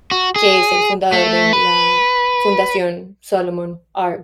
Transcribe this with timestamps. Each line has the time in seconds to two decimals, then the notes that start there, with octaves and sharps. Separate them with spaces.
0.11 F#4
0.36 G#4
1.12 A3
1.53 B4